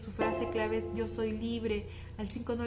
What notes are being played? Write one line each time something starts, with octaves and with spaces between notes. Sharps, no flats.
F4 C5 E5 G#5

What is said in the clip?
su frase clave es yo soy libre. Al 5 no